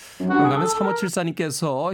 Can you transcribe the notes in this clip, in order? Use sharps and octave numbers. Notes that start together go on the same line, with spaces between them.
F#2
G2 F#4
G#4
A4
A4
A#4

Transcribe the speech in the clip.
그런가 하면 3574님께서